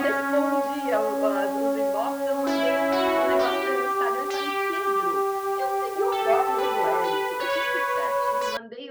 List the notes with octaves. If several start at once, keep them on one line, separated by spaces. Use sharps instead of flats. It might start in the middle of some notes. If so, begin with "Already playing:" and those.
Already playing: C#4
E4
F#4
G4
G4
A4
B4
B4
C#5
B4
B4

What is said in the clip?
respondia os, os inbox, eu mandei um negócio para ele no Instagram e falei, Pedro, eu segui o fórmula do Érico, eu fiz tudo certinho, mandei